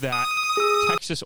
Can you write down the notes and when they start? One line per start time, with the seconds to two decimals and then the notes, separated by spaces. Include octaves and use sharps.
0.12 D#6
0.57 G#4 E6